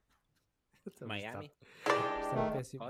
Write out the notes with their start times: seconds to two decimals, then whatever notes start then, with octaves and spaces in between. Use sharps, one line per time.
1.86 G#3 D4 E4 G4 D5
2.35 D#3 A3